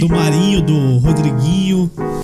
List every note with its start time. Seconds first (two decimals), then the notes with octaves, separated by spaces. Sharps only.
0.09 D#3 F#3 G#3 D#4 F#4
0.56 F#3
1.04 D#2 D#3 G#3 A#3 E4 G#4
1.51 F#3
1.97 D#3 G#3 B3 F#4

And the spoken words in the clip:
do Marinho, do Rodriguinho.